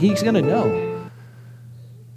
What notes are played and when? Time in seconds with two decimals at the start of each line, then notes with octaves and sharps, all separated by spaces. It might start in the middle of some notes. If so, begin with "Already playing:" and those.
Already playing: G#2 E3 G#3 C#4
0.09 D5
0.26 E3 G#3 C#4 B4
0.43 A4
0.61 F3 A4